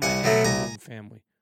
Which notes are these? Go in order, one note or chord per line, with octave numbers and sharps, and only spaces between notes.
C2 F#5 G#5
B2 F#3 A3
C2 G#5 A#5